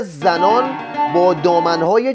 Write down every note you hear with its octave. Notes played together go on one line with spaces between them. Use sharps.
A#3
D4
F#3
D#3
A#3
D4
F#3
D#3
A#3
D4
F#3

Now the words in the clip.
زنان با دامنهای